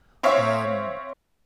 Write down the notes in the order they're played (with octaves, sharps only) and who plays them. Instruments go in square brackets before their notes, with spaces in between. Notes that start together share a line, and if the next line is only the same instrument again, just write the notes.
[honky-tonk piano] C4 C#5 E5 F5